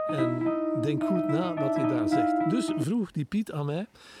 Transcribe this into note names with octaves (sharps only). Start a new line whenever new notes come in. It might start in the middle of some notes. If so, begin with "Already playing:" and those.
Already playing: D#5
D#4
E4
E4
D#4 D#5
D#4 E5
D#4
E4
D#4
D4 E5
E4
D#4
E4 F5
E4
D#4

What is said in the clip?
en denk goed na wat je daar zegt. Dus vroeg die Piet aan mij,